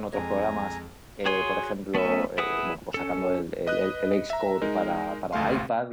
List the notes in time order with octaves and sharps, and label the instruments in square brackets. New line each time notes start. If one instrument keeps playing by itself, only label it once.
[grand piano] F2 G#3 [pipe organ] G#5 A#5
[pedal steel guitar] F#4 G#4 C#5 G#5 C6
A3 B3 C#4 E5
E4 G#4 B4 F#5 D#6
C#4 A4
[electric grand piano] B4 D#5 D#6 F#6
E5 A#5
G#3 D#4 A#4
G#1 D2 A3 F5 C6